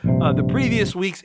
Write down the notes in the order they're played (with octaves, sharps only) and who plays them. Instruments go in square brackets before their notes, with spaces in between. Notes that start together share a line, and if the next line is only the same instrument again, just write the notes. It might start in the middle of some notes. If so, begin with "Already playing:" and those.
[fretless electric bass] A#1 G2 C3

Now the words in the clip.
uh, the previous weeks.